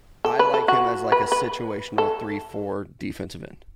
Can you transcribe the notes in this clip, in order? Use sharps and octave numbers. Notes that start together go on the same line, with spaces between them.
A4
B4
A4
F#4
B4
B4
A4